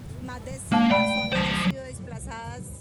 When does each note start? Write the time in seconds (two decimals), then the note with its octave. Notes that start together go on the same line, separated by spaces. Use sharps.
0.72 G#3 A#3 F5 A5
0.91 A3 D5 G5 B5
1.32 F#3 C5